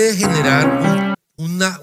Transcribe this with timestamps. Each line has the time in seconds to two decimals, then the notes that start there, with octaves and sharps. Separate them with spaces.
0.23 C#2
0.43 C3
0.64 C#4
0.84 G3